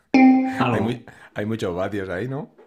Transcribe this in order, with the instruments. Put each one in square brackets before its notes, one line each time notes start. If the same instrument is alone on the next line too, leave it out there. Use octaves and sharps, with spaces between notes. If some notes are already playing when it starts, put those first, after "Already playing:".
[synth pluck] C4